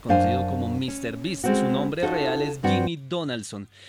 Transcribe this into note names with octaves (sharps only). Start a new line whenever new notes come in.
F#2 D4 C5 F5 G#5
C#4
G#3 A3 C4 C#4 F#4
C#4 D#4 F4 F#4 A4
G2 C4 F#4 D5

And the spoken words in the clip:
conocido como Mr. Beast. Su nombre real es Jimmy Donaldson